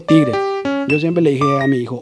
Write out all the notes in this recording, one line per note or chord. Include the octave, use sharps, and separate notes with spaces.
D5
G4
C#4
E7
D6
A#6